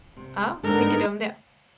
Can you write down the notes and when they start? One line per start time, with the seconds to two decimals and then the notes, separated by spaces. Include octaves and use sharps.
0.17 C3
0.63 G#2 D3 B3 D4 D#4 A4 A#4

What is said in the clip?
Ja, vad tycker du om det?